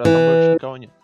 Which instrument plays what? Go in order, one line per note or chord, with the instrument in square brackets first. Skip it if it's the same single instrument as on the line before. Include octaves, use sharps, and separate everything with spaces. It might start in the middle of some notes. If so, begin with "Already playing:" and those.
[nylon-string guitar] E3